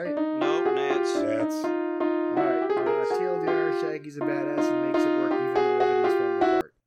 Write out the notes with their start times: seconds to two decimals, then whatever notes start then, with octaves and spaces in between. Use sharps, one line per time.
0.05 D4
0.17 D#4
0.41 F4 G4
0.65 F#4 G#4
0.90 F4 G4
1.15 D4 E4
1.39 D#4
1.64 D#4 F4
2.00 D#4 F4
2.37 E4 F#4
2.62 G4
2.70 G#4
2.76 F4 G4
2.86 G#4 A#4
3.10 F#4 G#4
3.47 F4 G4
4.21 D#4 F4
4.58 D#4 F4
4.94 D#4 F4
5.31 F4 G4
5.55 F#4 G#4
5.80 F#4 G#4
6.04 F4 G4
6.41 E4 F#4